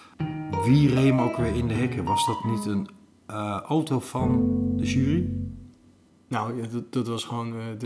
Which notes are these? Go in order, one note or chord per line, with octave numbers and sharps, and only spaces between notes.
D#3
A#4
D2
D#5
E4
D#2
B2
C#3
A#5
B5
G#3
F#1 A3 B3